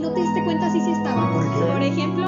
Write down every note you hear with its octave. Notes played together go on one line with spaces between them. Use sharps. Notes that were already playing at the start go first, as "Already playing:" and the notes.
Already playing: G#2 E3 G#3 B3
A#5
D#6
A#2 F#3 C#4 E4 C#6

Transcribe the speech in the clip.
no te diste cuenta si sí estaba. Por ejemplo. Por ejemplo,